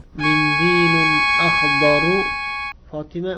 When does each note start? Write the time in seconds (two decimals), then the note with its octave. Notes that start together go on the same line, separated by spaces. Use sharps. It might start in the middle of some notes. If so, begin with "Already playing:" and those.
0.20 G#5 C#6